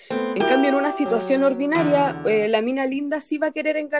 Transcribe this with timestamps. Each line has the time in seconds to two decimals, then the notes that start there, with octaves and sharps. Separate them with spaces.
0.10 A3 B3 C4
0.40 E4 F#4 G4 A#4
1.06 F#3
1.75 E2 D3